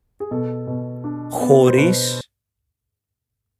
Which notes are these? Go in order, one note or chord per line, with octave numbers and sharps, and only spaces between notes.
G#4
B2 A4
B2
D4
B3
C5
B2 B4